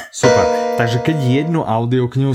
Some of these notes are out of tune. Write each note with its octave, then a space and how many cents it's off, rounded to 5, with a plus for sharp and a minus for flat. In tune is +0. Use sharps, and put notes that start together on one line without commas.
A#3 +5 D#4 +0 B4 +0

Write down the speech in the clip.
super. Takže keď jednu audioknihu